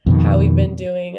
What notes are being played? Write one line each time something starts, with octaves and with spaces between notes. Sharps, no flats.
F2 B2 D#3